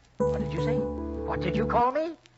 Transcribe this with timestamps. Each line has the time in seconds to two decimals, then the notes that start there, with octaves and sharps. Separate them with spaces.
0.20 D2 B4
0.39 D2
0.58 D3 B4
0.77 D2
0.97 E4
1.16 A3
1.35 D3
1.54 D2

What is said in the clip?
What did you say? What did you call me?